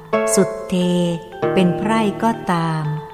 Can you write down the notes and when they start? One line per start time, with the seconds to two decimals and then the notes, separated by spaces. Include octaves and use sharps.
0.13 A3 C#5 E5 F5
1.42 A#2 D#3